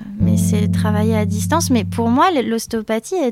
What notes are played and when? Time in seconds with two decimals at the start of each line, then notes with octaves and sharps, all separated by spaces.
0.20 G2 F3 A3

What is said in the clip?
mais c'est travailler à distance. Mais pour moi, l'ostéopathie